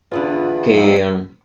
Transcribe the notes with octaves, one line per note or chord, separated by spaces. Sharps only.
E2 D3 B3 F4
G#3 A#3 C4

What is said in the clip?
que